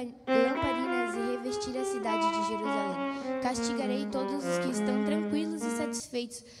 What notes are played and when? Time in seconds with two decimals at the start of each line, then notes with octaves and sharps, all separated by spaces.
0.28 C4
0.58 E4
0.87 F4
1.17 G4
1.46 G#4
1.76 G4
2.06 E4
2.65 C#4
2.95 C#4
3.24 C4
3.54 A#3
3.83 G#3
4.13 G3
4.42 F3
4.72 G#3
5.61 A#3